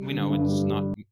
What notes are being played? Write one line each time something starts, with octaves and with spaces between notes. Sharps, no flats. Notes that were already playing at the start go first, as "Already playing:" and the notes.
Already playing: G3
D3
G2
G3
G3